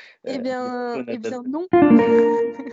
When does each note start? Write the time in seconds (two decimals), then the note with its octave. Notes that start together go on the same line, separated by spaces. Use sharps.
1.73 F4
1.82 D4
1.90 A#3
1.99 A#4